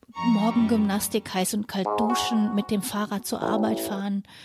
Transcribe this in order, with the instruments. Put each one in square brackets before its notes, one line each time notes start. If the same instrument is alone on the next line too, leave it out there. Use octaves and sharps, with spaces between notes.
[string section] F2 A#5 C#6
F#2 A2 G3
[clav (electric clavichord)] G#2
F#4
A1